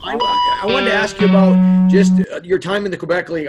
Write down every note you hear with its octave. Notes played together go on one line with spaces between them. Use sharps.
B5
G3
F#3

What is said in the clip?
I, I, wanted to ask you about just uh, your time in the Quebec League.